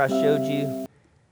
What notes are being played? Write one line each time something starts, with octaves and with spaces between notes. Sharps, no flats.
G3 C4 G4 E5 F5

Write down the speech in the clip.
I showed you.